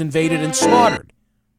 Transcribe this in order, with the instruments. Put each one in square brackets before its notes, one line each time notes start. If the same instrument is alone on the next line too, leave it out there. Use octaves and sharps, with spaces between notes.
[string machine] C4
[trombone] G#2 [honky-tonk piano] E3 D4 B4 [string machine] F6 B6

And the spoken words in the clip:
invaded and slaughtered?